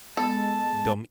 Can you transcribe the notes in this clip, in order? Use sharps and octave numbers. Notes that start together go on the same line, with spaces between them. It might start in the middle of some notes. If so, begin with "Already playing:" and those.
G#3 B3 A4 A5